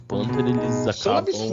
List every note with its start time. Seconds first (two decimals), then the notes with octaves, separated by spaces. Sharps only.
0.12 B2
0.29 B2 G#4
0.46 B2
0.57 D#4
0.63 B2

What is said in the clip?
punter, eles acabam